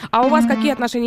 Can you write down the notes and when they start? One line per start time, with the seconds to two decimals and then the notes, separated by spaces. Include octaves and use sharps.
0.23 C4
0.29 A#3
0.51 A3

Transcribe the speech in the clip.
А у вас какие отношения?